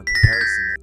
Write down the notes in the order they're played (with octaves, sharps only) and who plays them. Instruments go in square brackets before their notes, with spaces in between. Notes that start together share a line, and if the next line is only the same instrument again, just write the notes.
[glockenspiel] B6
A#6
A6
G#6
G6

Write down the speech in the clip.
in comparison, that